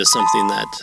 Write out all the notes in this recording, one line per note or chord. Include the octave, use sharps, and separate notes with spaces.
D#6
B5
A5
C6